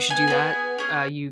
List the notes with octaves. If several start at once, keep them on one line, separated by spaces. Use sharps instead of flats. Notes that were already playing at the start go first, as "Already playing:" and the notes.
Already playing: B3
G#5
B3 G#4
C#4 G#4